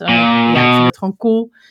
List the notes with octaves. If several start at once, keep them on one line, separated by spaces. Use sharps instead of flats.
A#2
B2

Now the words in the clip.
Eh, ik, ja, ik vind het gewoon cool.